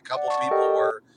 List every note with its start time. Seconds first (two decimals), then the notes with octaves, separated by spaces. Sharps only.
0.15 D5 F#5
0.28 A5 C#6
0.51 G4 A4 A#4 D#5 G5